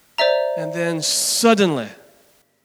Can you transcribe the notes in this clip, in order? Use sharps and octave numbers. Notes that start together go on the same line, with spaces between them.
C5 D5 E5 A#5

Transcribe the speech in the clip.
And then suddenly,